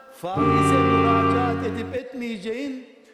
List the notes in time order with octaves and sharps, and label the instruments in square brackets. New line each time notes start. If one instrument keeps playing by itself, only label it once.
[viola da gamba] F#2 [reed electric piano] D3 A#3 [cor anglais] G4